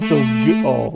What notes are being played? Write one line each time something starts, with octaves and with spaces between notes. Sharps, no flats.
A3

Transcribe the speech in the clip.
so good. Oh,